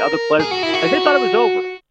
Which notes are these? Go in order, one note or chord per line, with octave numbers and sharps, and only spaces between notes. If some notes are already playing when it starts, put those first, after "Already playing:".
Already playing: A#4
G#4
F#4
E4
F#4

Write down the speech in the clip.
other players, like they thought it was over.